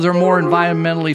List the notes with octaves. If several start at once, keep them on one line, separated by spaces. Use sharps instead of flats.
C5
G#4
G4
F4
G#4